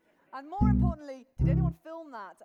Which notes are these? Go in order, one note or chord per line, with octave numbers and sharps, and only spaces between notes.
C2 B2 G3 B3
C2 C3 E3